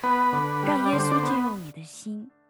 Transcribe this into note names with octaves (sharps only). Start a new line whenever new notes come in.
B3 B4
D3
G3
D5
D3 C5
D5
C5
B3